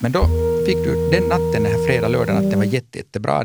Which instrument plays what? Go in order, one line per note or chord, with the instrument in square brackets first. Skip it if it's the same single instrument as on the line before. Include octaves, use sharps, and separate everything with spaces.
[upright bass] E2 [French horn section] A#4
[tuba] G3